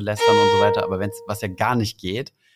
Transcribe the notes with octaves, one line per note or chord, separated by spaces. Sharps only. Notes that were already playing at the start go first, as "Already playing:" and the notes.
A#4